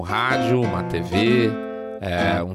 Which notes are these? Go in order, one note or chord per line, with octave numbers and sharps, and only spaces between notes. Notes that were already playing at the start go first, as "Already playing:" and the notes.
F#4
C4 D#4 F4 F#4 A#4 C5
B2 F3
A#3 B3 E4 F4 A#4
A3 C4
G2 B3 E4 D#5 G#5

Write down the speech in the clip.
rádio, uma TV, é um